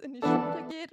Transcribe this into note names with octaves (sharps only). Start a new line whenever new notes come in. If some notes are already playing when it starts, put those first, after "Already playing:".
E3 B3 D4 A4